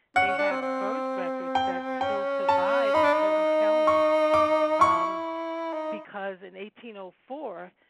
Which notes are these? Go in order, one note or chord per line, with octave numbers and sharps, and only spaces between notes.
C#4 F#5
C#4
D4
C4
C4
G5
C#4 G5
A5
D#4 B5
D4
D#4
C#6
D6
E4 C#6
D#4